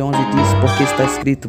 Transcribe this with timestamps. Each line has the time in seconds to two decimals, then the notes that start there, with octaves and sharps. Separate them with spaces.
0.13 G#3 C4 D#4 G#4
0.37 G2 E4 A#4
0.65 G5 D6 G#6
0.81 D4 G#4 D5
1.04 F#4